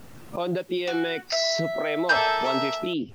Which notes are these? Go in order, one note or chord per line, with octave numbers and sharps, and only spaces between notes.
F#4
E5
A#3 G#4 A4 E5 G6
E5